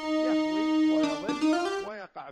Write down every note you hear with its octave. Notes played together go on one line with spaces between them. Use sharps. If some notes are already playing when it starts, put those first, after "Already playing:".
Already playing: D#4
D4
D4
D#4
F4
G4